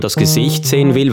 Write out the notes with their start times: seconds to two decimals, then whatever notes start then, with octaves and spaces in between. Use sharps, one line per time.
0.16 D#3
0.65 C3
0.74 D3
0.83 F3